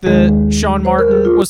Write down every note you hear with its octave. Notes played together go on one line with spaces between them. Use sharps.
D#2 D#3 G#3 G#4
C5
A#4
G#4
F4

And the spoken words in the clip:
that Sean Martin was